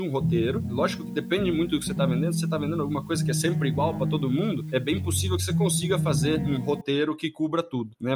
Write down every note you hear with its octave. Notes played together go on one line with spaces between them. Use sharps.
F#1 E2 B2 E3 G#3
F#3 A#3
A#3
G#3 B3
F#3 A#3
B1 B2
F#3
E3 G#3
G#1 G#2
D#3 F#3
D#3 F#3
G#1 G#2 D#3
D#3
F#1 F#2 C#3
E3
E3
E3
D#3 F#3
E1 D#2 C#3 A#3
B3
F#3 A#3